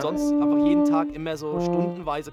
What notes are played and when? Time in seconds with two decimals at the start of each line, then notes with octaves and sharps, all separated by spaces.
0.12 D4
1.53 F3